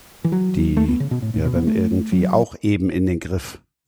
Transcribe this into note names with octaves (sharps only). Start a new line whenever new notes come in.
E3
F#3
A3
B3
C#3
B2
A2
A2
B2
B3
A3
F#3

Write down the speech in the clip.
die ja dann irgendwie auch eben in den Griff